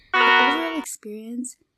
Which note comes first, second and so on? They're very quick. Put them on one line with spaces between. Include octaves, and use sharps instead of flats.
F#4 B3 A#4